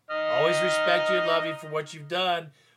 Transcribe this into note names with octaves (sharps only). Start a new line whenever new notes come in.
D#4 D#5 F6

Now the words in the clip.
Always respect you and love you for what you've done.